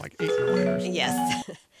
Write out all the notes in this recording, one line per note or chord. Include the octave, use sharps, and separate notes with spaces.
G#4
B4
G#4
F#3 B3 B4
C#5
E5
E3 B3 F#5
G#5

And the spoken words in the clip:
Like eight reminders. Yes.